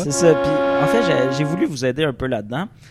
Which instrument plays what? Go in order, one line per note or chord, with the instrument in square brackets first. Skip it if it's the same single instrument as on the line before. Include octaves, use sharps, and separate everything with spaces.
[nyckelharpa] C#4 F4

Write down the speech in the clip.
C'est ça. Puis, en fait, j'ai j'ai voulu vous aider un peu là-dedans